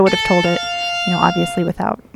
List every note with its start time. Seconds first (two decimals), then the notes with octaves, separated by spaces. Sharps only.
0.07 A4
0.44 F5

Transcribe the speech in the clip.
would have told it, you know, obviously without